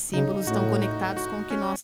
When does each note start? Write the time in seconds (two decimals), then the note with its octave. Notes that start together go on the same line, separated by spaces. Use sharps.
0.13 C#3 D#4
0.47 A2 F#4
0.82 D#4
1.17 F#4
1.50 C#4